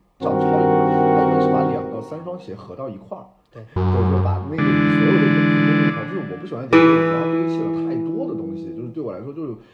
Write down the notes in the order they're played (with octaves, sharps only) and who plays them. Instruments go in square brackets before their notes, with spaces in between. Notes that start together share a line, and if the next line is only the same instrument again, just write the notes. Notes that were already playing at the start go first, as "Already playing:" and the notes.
[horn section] G2 D#3 C4 F#4 A#4
[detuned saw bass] F#2
[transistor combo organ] D3 E3 G#3 D4
[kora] E3 E4 B4